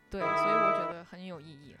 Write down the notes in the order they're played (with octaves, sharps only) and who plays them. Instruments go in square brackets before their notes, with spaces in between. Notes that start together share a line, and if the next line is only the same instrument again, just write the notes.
[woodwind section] D#3 E4 [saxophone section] G#4 E5